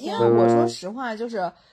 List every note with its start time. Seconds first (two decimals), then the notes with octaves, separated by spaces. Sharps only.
0.20 A#2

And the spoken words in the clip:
因为我说实话，就是